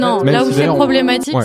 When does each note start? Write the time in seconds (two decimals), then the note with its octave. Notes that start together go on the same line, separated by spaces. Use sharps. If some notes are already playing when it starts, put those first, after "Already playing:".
Already playing: C#5
0.13 G4
0.33 C#4
0.54 G#4
0.74 F4
0.95 C4